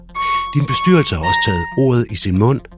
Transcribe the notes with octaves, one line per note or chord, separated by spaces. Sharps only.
C#6
C#6
A#5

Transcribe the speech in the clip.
Din bestyrelse har også taget ordet i sin mund,